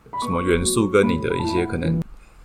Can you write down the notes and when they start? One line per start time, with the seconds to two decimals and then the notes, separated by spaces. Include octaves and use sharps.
0.13 B5
0.22 B3 C#6
0.62 F#3
1.03 A2 B5
1.30 B5
1.39 A5
1.44 E4
1.49 B5
1.57 F#5
1.84 E3